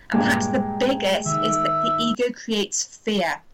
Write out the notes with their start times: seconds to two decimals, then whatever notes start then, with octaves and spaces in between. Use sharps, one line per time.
0.14 G2 A#2 G#3 G4
1.26 D#3 E5